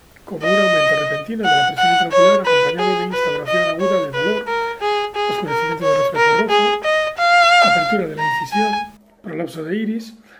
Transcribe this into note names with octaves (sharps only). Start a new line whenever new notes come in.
D#5
F#5
F#5
C#5
B4
G#4
B4
D#5
C#5
B4
A#4
G#4
G#4
A#4
C#5
A#4
G#4
D#5
F5
A#5
G#5